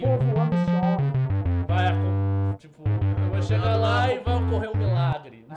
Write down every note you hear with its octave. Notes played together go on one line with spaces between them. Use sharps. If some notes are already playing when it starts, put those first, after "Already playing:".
A#2
C3
D#3
F3
F3
F3
C#3
C3
G2
F2
G2
G#2
G2
G2
G2
G#2
G2
F2
G2
A#2
C3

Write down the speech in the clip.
povo ama esse homem. Vai Tipo, É, vai chegar lá e vai ocorrer um milagre, um É.